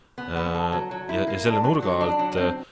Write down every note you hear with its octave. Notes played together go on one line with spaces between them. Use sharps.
B3
B3
A4
F#3
F#3
E4
A#3
D4
F#3
F#3
D4
F#3
C4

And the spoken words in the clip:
Äh, ja, ja selle nurga alt äh,